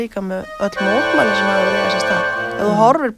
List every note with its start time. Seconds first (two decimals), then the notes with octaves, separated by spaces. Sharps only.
0.42 D#5
0.77 A2 C5 D5 G5 C#6 F#6
2.33 A#2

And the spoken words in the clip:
líka með öll mótmælin sem hafa verið eiga sér stað. Ef þú Mhm. horfir